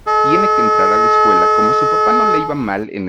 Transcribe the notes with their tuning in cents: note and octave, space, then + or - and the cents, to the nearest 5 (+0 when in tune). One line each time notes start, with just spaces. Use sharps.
A4 -40 D#5 +0